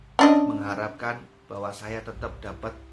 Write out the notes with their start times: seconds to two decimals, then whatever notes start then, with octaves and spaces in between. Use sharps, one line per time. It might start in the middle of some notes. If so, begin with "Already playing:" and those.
0.19 C#4 D4 D#5